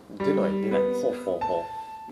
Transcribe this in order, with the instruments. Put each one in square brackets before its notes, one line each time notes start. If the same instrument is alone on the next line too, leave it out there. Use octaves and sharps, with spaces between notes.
[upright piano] G3
B3
A5